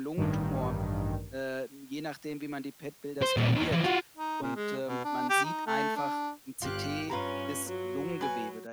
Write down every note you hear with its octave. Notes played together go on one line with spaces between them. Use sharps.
A1 G2 D#3
C5
A#2 G3
E2 D#3
E3 F3
F4 F#4
D#4
A#2
G#3
B2
D4
G4
D#4
A3
D4
G1 F4 G4 F5 F#6
G2 C#4 F4 B4 A#5
F#3
B4 G#5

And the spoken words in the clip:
Lungentumor, äh, je nachdem, wie man die PET-Bilder skaliert. Und äh, man sieht einfach im CT ist Lungengewebe, da